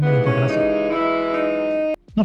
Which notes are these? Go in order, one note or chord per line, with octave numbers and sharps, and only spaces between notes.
D#2 C#3 E3 G#3 B3
C#4
D#4
F#2 E3 G#3 E4
D#4